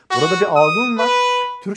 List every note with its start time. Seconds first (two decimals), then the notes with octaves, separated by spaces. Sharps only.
0.11 F#4
0.56 D#6
0.98 B4